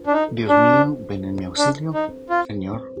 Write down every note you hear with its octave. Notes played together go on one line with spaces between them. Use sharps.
D4
D#4
D4
D4
D#4
F4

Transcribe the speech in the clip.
Dios mío, ven en mi auxilio, Señor,